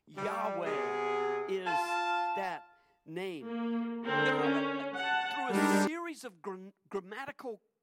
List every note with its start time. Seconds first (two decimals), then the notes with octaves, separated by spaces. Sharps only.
0.17 G3
0.65 C3 B3 G#4
1.66 F4 A5
3.43 A#3
4.05 D3 C4 A#4
4.43 C#4
4.97 F#5 A5
5.52 G3 G#3 D4 D#4 A#4